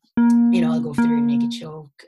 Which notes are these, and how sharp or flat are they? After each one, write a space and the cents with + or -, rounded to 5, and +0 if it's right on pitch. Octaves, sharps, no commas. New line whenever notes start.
A#3 +20
A#3 +15